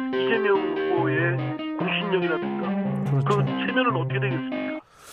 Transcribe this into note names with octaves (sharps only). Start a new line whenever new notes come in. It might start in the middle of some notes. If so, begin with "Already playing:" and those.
Already playing: C4
G4
G4
D#4
G4
C3
C3
D#4
D#4
F3
F4
F4
G#3
G3
C#3
C#3
G3
C4
C4
C3
C3
C4
D#4